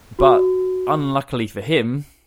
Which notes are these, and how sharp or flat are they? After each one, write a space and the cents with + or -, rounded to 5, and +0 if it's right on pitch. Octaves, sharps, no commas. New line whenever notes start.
F#4 +0